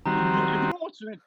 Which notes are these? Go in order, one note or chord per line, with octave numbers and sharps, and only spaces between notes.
D#3 G3 C4 F#4 A#5
A#5
C6